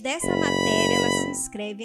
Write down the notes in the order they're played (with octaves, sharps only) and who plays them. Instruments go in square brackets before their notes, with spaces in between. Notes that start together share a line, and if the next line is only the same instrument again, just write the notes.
[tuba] F#1 [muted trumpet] B5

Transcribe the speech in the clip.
dessa matéria ela se inscreve,